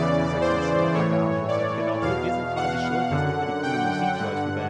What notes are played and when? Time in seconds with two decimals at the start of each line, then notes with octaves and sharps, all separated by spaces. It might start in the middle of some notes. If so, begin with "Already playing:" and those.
Already playing: E2 C#3 E3 D5
0.41 C5
0.94 A2 E3 C#5
1.48 D5
2.02 E2 B2 F5
2.56 F#5
3.10 F#2 D3
3.63 G5
4.17 G2 D3 F#5